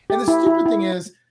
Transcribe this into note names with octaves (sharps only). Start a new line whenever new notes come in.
G4
E4
E4
E4